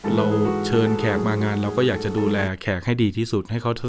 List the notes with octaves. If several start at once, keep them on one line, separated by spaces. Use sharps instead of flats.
G#2 E3 G#3 A4
B4
G#4
F#4
A4
A4
G#4
G#2 F#3 A3 G#4
F#4
G#4
A4
A4
G#2 F#3 A3 G#4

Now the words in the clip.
เราเชิญแขกมางาน เราก็อยากจะดูแลแขกให้ดีที่สุด ให้เขา